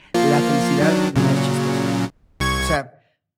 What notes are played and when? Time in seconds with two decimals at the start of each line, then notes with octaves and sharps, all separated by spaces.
0.14 F3 A#3 F4
0.80 D#3 F#3 D4
1.15 A#2 C#3 F#3
2.40 C2 C#6 G#6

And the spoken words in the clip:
la felicidad no es chistosa. O sea,